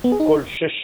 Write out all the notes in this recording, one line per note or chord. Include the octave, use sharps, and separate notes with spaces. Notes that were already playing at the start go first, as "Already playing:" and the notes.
B3
G#4
D#4